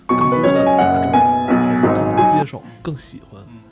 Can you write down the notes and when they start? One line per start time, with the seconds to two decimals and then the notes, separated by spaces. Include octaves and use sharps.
0.09 B1 B2 F#3 C#6
0.21 C#6
0.32 B4
0.44 C#2 C#3 F#3 C#4 C#5
0.55 D#5
0.66 G#5
0.78 F#1 F#2 C#3 F#5
1.13 B1 B2 B3 G#5
1.48 B1 B2 F#3
1.83 G#1 G#2 F#3 D#4
2.17 F#3 D#4 G#5